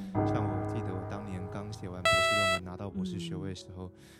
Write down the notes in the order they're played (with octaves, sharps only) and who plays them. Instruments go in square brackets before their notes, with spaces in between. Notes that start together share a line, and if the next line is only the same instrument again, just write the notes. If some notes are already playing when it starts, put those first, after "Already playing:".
[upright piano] G#1 C#2
[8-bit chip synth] E5